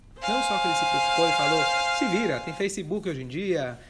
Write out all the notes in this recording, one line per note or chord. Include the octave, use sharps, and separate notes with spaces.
C5 F5 G#5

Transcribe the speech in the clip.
Não só que ele se preocupou e falou, se vira, tem Facebook hoje em dia,